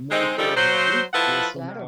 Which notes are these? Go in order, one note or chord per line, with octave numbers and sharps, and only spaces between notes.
G#3 C4 D#4
C#3 F3 G3 D#4 G4 A4
F#3 C5
F3 E4 F4 A4 B4 F#5